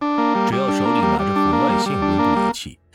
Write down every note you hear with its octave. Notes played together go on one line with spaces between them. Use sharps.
D4
A#3
G3
G3
D4
A#3
G3
G3
D4
A#3
G3
G3
D4
A#3
G3